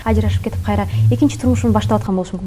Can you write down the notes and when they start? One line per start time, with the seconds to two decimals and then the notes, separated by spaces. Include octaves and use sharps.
0.08 E2
0.19 F#2
0.31 G2
0.53 F#2
0.73 F#2
0.92 A2
1.45 F#2
1.54 G2
1.68 G2
1.85 A2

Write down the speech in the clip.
ажырашып кетип кайра экинчи турмушун баштап аткан болушу мүмкүн.